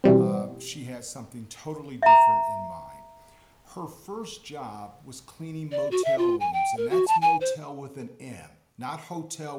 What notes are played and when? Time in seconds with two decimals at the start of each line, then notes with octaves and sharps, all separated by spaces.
0.04 B2 E3 G3 C4
2.02 E5 A#5
5.72 D5
5.91 F#4
6.04 E5
6.18 F4
6.40 G#5
6.53 G5
6.77 A#4
6.90 F#4
7.08 A5
7.22 G#5
7.41 C5